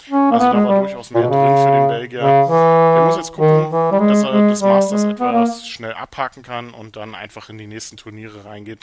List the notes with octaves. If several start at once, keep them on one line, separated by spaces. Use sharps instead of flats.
C#4
A#3
B3
G#3
G3
A#2
B2
C#3
C#3
E3
D#3
E3
G3
G#3
G#3
G3
G#3
B3
A#3